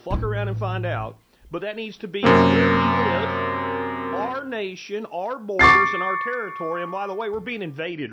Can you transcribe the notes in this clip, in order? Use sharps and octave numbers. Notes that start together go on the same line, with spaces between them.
A1 E4
F#2 C3 A#3 C4
C#6 D6 A6 C7